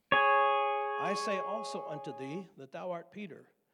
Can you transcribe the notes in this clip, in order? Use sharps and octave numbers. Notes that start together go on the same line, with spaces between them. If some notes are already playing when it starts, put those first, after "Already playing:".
G#4 C#5